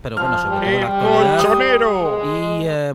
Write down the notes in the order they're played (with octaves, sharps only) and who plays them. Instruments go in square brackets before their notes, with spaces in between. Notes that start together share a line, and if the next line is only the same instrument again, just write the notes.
[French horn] F3 [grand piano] F6
[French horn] G3
G3
[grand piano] D#6
[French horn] G#3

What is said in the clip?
pero bueno, sobre todo el la actualidad. colchonero! Y eh,